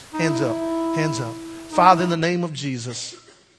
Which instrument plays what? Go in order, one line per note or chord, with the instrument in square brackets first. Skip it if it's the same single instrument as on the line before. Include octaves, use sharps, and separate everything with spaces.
[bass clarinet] D#4
E4
D#4
E4